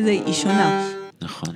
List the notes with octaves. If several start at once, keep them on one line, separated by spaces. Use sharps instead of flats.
G2
G#2
D#3
D3
G3